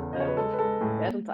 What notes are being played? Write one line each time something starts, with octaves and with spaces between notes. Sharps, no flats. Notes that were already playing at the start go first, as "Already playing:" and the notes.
Already playing: E2 C#3 A4
C#3 D#5
C#5
B4
G#3 A4
B4
G#3 A4
A2 G#4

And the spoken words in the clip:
Ähm, der hat uns mhm.